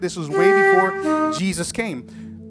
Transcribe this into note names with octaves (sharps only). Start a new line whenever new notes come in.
G4
D#4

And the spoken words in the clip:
This was way before Jesus came.